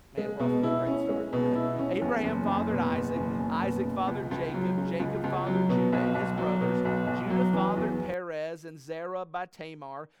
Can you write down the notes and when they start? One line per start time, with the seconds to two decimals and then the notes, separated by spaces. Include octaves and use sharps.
0.18 G#3
0.40 B2
0.63 E4
0.87 C#4
1.09 G#3
1.33 B2
1.55 E4
1.79 C#4
2.02 E2
2.24 F#1
2.47 F#1
2.71 B2
2.93 E2
3.16 F#1
3.39 F#1
3.63 B2
3.85 C#3
4.08 C#2
4.31 C#2
4.54 F#3
4.78 C#3
5.00 C#2
5.24 C#2
5.47 F#3
5.69 B2
5.92 B1
6.15 B1
6.38 F#3
6.61 B2
6.85 B1
7.07 B1
7.30 F#3
7.53 E3
7.77 E2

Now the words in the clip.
Man, we're off to a great start. Abraham fathered Isaac. Isaac fathered Jacob. Jacob fathered Judah and his brothers. Judah fathered Perez and Zerah by Tamar.